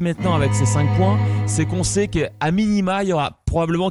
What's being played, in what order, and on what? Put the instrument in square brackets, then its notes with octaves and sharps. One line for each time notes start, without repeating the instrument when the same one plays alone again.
[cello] G#2 B3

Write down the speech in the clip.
maintenant avec ces cinq points, c'est qu'on sait que à minima, il y aura probablement